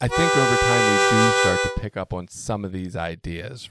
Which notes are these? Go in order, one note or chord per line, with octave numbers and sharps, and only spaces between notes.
G4 B4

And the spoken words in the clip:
I think over time we do start to pick up on some of these ideas,